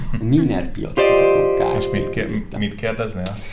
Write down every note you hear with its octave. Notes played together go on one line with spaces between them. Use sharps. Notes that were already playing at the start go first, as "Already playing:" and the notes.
F4 G4 C5 D5 D#5